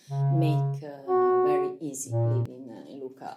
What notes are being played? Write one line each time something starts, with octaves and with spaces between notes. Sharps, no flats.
C#3
F#4
A#2